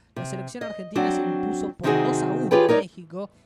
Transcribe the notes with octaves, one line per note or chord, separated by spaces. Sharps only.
C3
D#5
F#3 C4 D4 F#4
C3 D#3 C4 D#4 F#4 G#4
F4 G4 G#4 B4 C#5 G5
D#4 A#4 C#5 D5